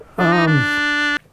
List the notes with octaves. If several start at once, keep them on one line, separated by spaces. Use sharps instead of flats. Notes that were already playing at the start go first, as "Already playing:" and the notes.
D4
D#4
D4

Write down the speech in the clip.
Um,